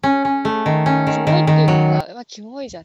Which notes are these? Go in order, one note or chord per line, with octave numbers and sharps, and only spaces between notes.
C#4
C#4
A3
D#3
C#4
D#3
D#3
D#3
F#3